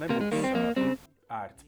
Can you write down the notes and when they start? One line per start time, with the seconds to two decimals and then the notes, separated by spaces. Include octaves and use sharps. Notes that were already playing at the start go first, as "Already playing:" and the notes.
0.09 C3 A#3
0.21 G#3
0.32 D#3 G3 A#3
0.44 C4
0.54 F2 A#3
0.76 C#3 G3 C4